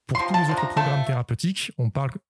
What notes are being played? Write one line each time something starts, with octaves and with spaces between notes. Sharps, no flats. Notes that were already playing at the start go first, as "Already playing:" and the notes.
C6
C3 F3
A5
C3 F3 D4
A#5
F3 A3 A5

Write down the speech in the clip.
Pour tous les autres programmes thérapeutiques, on parle